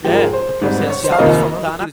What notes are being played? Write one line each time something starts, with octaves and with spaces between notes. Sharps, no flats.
G#2 F3 G#3 G4
A#4
G#4
C5
G#2 G3 C4
C#5
C5
F5
F2 C3 D#3 A#3 D#5